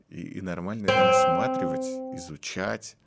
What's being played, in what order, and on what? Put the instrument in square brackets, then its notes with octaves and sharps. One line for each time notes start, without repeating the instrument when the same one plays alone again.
[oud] C4